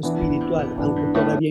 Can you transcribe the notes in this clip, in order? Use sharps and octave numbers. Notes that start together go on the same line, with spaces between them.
E3 B3 D4
D3
C3
B2
A2 E3 B3 D4
G2
A2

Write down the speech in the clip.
espiritual, aunque todavía